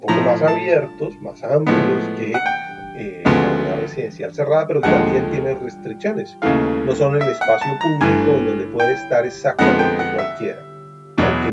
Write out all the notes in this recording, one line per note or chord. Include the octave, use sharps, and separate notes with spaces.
A2 F3 A3 A#5
A5
A2 F3 G#3 B3
F#5
G5
D2 C#3 F3 G#3 B3
D#2 D3 F3 G#3 F#5
D#2 C#3 E3 A3 F5
E5
F#5
A5
A#5
G2 E3 A3 G#5
G5
F2 D3 F3 G#3 B3 F#5
G5
F#5
E5
E2 B2 F#3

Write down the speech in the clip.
poco más abiertos, más amplios que eh, la unidad residencial cerrada, pero que también tienen restricciones. No son el espacio público en donde puede estar exactamente cualquiera. Aunque